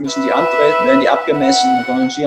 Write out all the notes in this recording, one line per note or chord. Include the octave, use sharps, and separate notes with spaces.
B4 E5
F#5